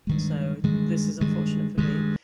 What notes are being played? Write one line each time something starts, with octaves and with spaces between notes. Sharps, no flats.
G2 D#3 G#3
G2 D#3 G#3
G2 D#3 G#3
G2 D#3 G#3